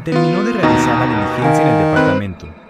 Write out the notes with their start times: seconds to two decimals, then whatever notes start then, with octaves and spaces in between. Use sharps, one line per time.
0.12 B3 F4
0.63 D#2 B2 D#4 D#5 A#5
1.42 D#3 F5 G#5
1.96 C4 B4 C5 F#6